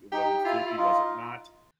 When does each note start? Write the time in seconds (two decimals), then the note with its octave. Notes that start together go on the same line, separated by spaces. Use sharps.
0.12 D#4 G4
0.45 E4 F4
0.67 E4
0.77 D#4 F4